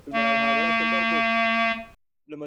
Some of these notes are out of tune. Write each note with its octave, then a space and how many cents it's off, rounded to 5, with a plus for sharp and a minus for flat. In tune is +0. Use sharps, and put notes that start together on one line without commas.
A#3 -40